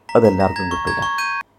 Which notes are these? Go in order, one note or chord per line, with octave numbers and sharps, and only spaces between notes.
A#5 B6
A#5 B6
A#5 A#6
A#5 G#6
C#6
A#5 G#6
C#6
G6 D#7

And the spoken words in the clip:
അതെല്ലാവർക്കും കിട്ടില്ല